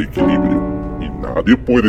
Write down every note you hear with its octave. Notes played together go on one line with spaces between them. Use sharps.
F#3 C#4 D4